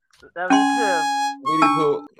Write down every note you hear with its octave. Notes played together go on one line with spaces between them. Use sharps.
C#4 G#5 C6
C#6
D4 A5 E6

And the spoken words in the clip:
Love you too. Weedy Pooh,